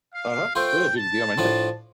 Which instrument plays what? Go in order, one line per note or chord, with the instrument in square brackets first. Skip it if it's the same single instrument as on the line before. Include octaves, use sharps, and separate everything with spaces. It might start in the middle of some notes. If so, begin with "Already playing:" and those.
[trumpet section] F5
[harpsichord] A3 F4 C5 [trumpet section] G5
[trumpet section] A5
[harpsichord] A2 F3 D4